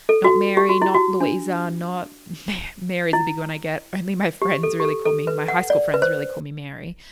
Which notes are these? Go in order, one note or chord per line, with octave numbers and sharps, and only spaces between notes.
A4
F#4
G4
F#4
E4
F#4
D4
E4
G4
A4
G4
A4
A4
B4
F#5
D5
B4
C5